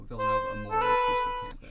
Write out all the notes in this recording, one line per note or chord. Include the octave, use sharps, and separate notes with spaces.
C5
A4
B4